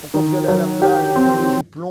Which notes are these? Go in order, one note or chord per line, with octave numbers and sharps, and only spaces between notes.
D#3
F#3
G4
C4